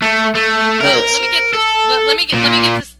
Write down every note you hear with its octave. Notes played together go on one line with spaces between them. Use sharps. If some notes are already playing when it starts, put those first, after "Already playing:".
A3
A3
A#4
A4
A#2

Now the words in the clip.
Uh, let me get let, let me get let me get this